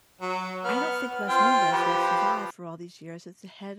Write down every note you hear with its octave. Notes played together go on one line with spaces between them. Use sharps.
F#3
B3 F6
C4 F4 G5
F3 G4 B4